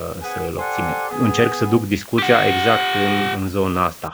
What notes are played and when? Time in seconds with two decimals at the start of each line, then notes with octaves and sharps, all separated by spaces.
0.22 C4 G#4 B4 F#5 G#5
0.58 G4 A4 C5 D5 F#5 G#5
1.10 B3 G#4
2.18 G4 F#5